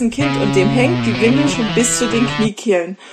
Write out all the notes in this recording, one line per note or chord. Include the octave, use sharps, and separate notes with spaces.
C#3
B2
A#2
B2
C#3
F#3
E3
D3
E3
E3
C#3
D3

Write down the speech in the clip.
ein Kind und dem hängt die Windel schon bis zu den Kniekehlen.